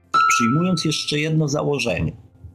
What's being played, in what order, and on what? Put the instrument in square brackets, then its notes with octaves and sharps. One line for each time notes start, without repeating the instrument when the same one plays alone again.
[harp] E6 F6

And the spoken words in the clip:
przyjmując jeszcze jedno założenie,